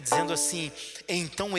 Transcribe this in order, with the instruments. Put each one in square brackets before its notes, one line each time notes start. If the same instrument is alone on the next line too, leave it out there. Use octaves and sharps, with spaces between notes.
[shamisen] D3 D4